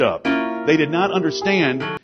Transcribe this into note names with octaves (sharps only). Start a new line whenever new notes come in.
A#3 C#4 E4 F4 A#4
G4
G#4
D#3 F#3 A4